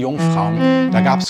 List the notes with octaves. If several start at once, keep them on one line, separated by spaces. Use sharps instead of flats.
E3
C4
F#3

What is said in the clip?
Jungfrauen. Da gab es